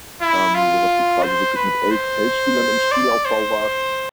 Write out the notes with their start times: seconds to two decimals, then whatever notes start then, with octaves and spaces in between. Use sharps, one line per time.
0.21 E4
0.55 F4
1.23 C5
1.56 B4
1.90 C5
2.91 D5
3.25 C5